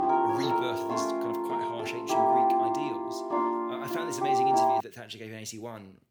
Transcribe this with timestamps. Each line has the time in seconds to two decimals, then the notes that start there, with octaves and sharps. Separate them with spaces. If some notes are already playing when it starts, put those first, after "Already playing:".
Already playing: F3 C#4 E4 G4
0.09 A#4
0.29 C#5
0.36 A#4
0.43 A4
0.51 A#4
0.89 A3 C#4 F4
1.50 A#4
1.79 A4
2.09 A#3 E4 G4
2.29 F4
2.50 F4
3.30 A#3 D4 F4
3.91 F4
4.21 G4
4.51 A#3 E4